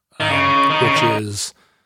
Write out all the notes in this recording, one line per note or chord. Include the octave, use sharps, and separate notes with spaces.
D#3
C#3
D#3
C#3
D#3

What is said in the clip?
um, which is